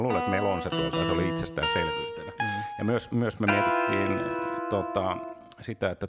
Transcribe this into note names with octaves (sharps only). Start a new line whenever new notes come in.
B3
E3
E3
A#4
G#5
E4 F4 B4 F5 G5